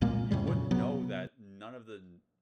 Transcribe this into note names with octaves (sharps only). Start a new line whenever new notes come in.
C2 A#2 G#3 A#3
F2 A2 C#3 G3
A#2 C#3 F#3
C3 F#3 B3